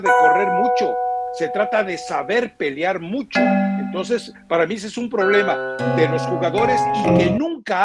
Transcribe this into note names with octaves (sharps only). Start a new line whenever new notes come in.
B4 F#5
G3 B3 D5 G5
C3 E6 F#6
C3 B3 C#4
C#3 F5 G#5
C2 F2 D#5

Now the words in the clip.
de correr mucho, se trata de saber pelear mucho. Entonces, para mí ese es un problema de los jugadores y que nunca